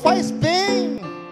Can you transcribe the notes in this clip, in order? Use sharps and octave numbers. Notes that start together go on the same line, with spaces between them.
A3 C#4 F#4 B4
A3 C#4 F#4 B4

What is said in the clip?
faz bem